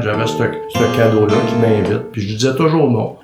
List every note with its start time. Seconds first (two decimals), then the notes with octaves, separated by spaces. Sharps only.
0.14 D#2 A4
0.75 A#2 B3 G4 G#4 C5 F5
1.29 C2 A3 A#3 D#4 F4 A4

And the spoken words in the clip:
J'avais ce cadeau-là qui m'invite. Puis je disais toujours non.